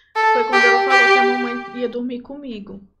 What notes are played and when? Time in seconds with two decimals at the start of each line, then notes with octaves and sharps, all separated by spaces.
0.15 A4
0.53 G4
0.90 G4